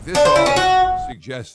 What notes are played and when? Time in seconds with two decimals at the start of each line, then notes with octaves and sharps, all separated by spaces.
0.15 D4
0.25 C5
0.36 E4
0.46 C#4
0.56 F#4